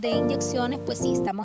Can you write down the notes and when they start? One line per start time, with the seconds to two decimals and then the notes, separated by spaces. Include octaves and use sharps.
0.05 D#5
0.12 G2 D3 F3 A#3 D5
0.99 C2 A#2 F3 C4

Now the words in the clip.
de inyecciones, pues sí, estamos